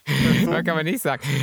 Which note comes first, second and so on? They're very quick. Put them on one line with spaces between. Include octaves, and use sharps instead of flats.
B3 A#3 F3 C#4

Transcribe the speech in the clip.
so. Kann man nicht sagen.